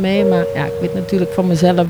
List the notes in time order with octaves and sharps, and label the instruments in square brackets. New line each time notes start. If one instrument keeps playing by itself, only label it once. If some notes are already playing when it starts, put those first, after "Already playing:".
[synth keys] A#4 C#5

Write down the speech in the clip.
mee. Maar ja, ik weet natuurlijk van mezelf